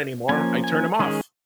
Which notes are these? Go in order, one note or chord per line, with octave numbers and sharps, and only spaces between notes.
F3 A#3 C#4 G#5
G#5
D#3 G#3 C#4 G#4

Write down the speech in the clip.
anymore, I turn them off.